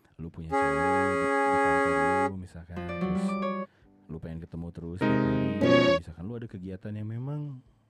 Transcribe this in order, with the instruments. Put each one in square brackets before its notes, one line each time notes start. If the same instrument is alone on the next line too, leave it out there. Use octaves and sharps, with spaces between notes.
[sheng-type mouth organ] C#4 G#4
[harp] F3
D5
F#3
G3
D6
C#5
[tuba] C3 [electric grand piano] G#3 D#4 A#4
[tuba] B2 [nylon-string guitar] F3 C#4 [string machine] C#5